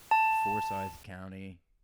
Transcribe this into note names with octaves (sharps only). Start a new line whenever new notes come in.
A5